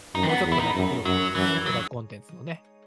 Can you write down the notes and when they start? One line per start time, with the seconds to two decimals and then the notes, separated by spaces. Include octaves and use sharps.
0.14 F#2 D#4
0.23 C4
0.29 B3
0.44 E2
0.52 E4
0.60 D#4
0.75 F#2
1.05 F#2 F#3
1.35 F#2 E3
1.66 F#3